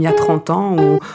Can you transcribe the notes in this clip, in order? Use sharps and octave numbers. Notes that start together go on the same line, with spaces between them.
G#4
G4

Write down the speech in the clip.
il y a 30 ans où